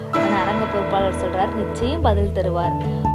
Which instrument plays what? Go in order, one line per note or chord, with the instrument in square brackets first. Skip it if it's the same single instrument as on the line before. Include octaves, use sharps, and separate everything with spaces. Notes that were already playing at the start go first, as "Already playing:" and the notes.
[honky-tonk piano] G#1 D4 E4 E6